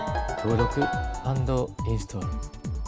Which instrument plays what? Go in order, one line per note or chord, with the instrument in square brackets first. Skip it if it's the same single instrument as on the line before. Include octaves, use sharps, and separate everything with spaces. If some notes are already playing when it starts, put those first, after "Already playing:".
Already playing: [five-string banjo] D#3 A3 D#4
G#5
F#5
E5
C#5
B4
B4
F#3 C#4 F#5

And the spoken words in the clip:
登録インストール。